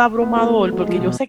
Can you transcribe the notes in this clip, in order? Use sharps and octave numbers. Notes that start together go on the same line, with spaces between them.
B3
A3
F#3
G#3
F3
B2